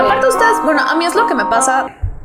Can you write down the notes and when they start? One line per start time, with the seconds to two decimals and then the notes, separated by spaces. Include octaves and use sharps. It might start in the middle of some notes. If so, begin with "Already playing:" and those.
Already playing: C4 C5
0.34 D#4 F#4
0.75 C4
1.15 D#4 F#4
1.56 C4